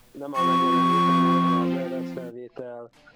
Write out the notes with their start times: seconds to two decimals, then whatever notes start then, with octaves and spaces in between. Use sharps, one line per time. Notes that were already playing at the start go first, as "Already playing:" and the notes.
0.35 F3 C4 C#6